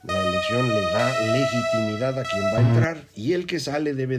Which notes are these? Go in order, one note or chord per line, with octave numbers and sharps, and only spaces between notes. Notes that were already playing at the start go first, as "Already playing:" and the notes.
D#5
E5
E5
A#2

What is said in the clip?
La elección le da legitimidad a quien va a entrar y el que sale debe